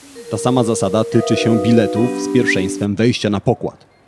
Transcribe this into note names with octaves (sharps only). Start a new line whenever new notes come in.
A#4
A#4 B4 E5 F5 D#6
D#4 F#4 B4 F5
F#3 B3 D4 G4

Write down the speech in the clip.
Ta sama zasada tyczy się biletów z pierwszeństwem wejścia na pokład.